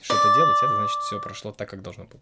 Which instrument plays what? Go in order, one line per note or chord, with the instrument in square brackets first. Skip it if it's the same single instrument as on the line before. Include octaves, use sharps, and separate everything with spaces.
[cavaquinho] D5